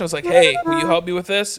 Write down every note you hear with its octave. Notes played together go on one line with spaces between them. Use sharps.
F4
F#5
C5
F5
E4